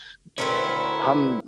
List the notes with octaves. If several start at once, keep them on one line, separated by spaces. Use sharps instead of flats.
D2 A3 C4 C#4 E4 A#4 B4 C#5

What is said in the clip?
han